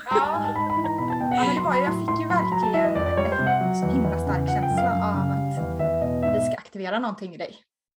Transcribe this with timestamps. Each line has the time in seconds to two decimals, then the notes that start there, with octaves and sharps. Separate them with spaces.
0.11 G3 A#5
0.23 A5
0.33 G#2 G#5
0.44 A5
0.55 G#2 B5
0.70 B5
0.77 E3
0.84 A#5
0.98 B2 B5
1.10 A5
1.20 B2 G5
1.31 F#5
1.42 F#3 B5
1.57 C6
1.65 F#3
1.72 B5
1.86 A2 C6
2.08 A2 C6
2.30 F#3 C6
2.40 B5
2.52 F#3 A#5
2.63 A5
2.74 E3 E5
2.84 D#5
2.95 F2 D5
3.06 D5
3.17 G3 C#5
3.32 C5
3.39 C3
3.47 F#5
3.61 F#3
3.83 E2
4.05 E2
4.26 C#3
4.48 F3 F#5
4.63 G5
4.70 F#2
4.78 F5
4.92 F#2
5.14 C#3
5.35 G3
5.57 E2
5.79 E2 E5
6.01 B2 D#5
6.22 G#2 E5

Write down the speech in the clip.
Ja. ja, men det var jag fick ju verkligen en så himla stark känsla av att vi ska aktivera någonting i dig.